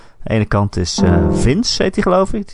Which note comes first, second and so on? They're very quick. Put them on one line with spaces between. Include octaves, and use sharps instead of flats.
G2 F3 D#3